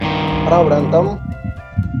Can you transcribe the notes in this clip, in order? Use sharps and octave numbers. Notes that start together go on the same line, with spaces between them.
G2 D#3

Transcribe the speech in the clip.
Pernah berantem.